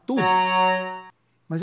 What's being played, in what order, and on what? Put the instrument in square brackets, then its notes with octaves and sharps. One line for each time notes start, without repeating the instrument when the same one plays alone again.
[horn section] F#3 A#5